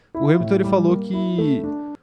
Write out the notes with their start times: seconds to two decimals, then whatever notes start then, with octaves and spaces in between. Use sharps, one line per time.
0.14 E4
0.40 A2
0.64 G3
0.89 A#3
1.13 E4
1.38 A3
1.64 D4